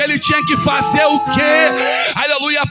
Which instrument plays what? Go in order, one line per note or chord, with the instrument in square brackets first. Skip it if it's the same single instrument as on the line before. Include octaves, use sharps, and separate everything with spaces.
[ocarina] D6
[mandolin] A4 [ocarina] G#5
[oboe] C4
[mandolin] F#4 [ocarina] B4
[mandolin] A4 F#5 G5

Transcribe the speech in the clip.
ele tinha que fazer o que? Aleluia,